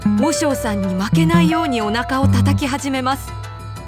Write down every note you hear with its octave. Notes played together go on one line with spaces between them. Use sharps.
G#3
D5
E3
F3
F5
G2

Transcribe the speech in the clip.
和尚さんに負けないようにお腹を叩き始めます。